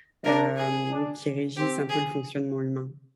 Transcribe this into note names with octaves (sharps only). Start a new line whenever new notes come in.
D4 A#4
G#4
D4
C4 G4
G#4